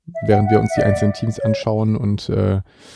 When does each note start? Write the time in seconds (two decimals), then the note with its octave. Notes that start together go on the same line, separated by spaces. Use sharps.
0.15 E5
0.31 F#5
0.46 F#5
0.70 E5
0.77 D5
1.41 C#5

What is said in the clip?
während wir uns die einzelnen Teams anschauen und äh,